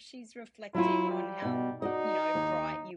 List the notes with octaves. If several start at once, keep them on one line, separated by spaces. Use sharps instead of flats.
F#3 E4 F4
G3
B2 D#4
D#4 F#4 D5 D#5
D#2